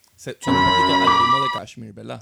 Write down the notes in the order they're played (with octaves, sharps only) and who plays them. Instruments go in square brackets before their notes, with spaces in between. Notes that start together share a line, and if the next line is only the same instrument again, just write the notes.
[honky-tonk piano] F#2 [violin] B5
[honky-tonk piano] D6